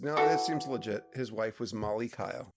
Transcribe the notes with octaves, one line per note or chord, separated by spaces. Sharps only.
E3 F#4 A4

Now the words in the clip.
No, this seems legit. His wife was Molly Kyle.